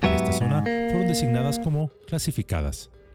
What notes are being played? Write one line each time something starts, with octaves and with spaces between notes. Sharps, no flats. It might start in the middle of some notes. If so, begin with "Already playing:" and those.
G#2 F#3 B3 G4 E5
G#2
A#3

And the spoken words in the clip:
en esta zona fueron designadas como clasificadas,